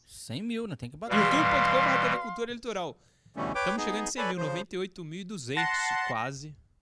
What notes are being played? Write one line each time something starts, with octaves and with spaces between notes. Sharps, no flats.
B2 E3 G3 F5 C6
B2 D3 E3 G3 A3 C#4
B4 C#5 G5 D6
B3 D#4 G#4
A4 B4 C#5 D5 G#5 B5
C#3 F3 C5
F#5 A5 C6 A#6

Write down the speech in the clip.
100 mil, né? Tem que bater. youtube.com.br TV Cultura Litoral. Estamos chegando em 100 mil, 98.200 quase.